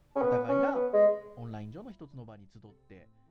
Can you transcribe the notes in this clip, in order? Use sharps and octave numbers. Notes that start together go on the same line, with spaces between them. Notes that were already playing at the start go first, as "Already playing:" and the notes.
C#4
B3
C#4
B3
G#3